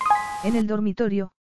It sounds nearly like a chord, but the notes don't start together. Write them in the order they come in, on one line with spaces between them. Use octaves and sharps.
C6 D#6 G#5 B6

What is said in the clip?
En el dormitorio,